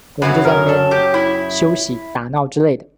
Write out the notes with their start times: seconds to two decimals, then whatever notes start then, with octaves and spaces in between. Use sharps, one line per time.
0.22 F#2 C#3 F#3 B4
0.45 A#4
0.69 A4
0.91 G4
1.14 E4